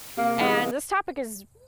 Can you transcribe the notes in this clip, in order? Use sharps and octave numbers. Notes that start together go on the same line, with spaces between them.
C3 A#3
E3 G3 G#3